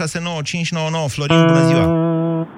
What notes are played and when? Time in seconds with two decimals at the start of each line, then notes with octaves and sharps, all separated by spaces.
1.30 E3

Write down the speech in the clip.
Florin, bună ziua!